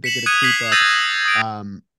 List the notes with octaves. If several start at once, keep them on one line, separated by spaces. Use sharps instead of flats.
B6 C#7 E7 F#7
D#6 F#6 G#6 C#7 D#7
G#6 B6 C7 F#7
E6 G6 A6 A#6 D#7
D#6 D7